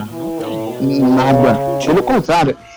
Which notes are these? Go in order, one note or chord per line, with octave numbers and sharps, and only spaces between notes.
E3
A2
B2
B2
C#3
C#3
B2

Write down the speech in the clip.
Não, não tem. Nada. Pelo contrário,